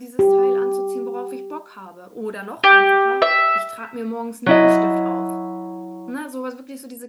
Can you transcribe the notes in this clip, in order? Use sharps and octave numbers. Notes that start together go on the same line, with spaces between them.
G4
G4
E5
F#3 E4 D#5